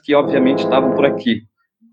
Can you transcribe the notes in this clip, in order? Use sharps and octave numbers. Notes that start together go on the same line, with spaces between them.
A2 E3 F3 G#3 C4